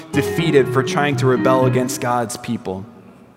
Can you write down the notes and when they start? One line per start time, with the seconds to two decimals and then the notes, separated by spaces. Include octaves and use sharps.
0.13 F#2 G#4
0.26 F#4
0.38 D#3 F#3 F4
0.50 F#4
0.63 B2
0.88 F#3
1.13 B2 F4
1.37 F#3 D#4
1.62 B2 C#4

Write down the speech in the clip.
defeated for trying to rebel against God's people.